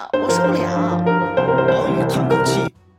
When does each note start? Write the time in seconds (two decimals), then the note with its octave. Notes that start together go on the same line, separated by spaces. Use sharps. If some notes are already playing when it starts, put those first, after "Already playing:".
0.13 G2 C5
0.28 F3 A#4
0.44 G2 C5
0.60 F3
0.76 G2
0.91 F3
1.06 G2 A#4
1.22 F3
1.37 C2 C5
1.48 A#4
1.53 C3 E3 G3 C5
1.68 C2 C5
1.84 C3 E3 G3
2.00 C2
2.15 C3 E3 G3
2.30 C2 A#4
2.46 C3 E3 G3